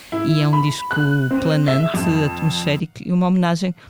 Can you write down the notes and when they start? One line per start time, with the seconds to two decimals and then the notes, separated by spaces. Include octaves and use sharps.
0.12 E4
0.53 B5
0.91 F#6
1.31 C4
1.68 E5
1.94 F2